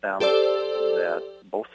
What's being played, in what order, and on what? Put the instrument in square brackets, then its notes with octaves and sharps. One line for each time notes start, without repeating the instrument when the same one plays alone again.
[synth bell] G4 A4 C5 D5 E6